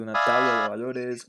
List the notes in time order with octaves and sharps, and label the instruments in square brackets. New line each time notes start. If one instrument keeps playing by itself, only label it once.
[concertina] D5 E5 F5 G#5 B5 D#6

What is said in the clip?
una tabla de valores,